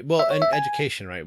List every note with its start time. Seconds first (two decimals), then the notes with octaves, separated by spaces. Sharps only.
0.19 E5
0.31 C#5
0.42 E5
0.53 G#5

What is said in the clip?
Well, and education, right?